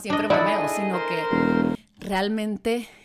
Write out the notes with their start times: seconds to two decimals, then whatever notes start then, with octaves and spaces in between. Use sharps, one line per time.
0.10 D4 D#5
0.30 D#4 E4 A4 D5 E5 F#5
0.46 G#4 D#5
0.92 A#4 C5 C6
1.31 E1